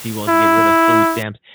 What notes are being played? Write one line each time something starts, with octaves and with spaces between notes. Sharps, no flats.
E4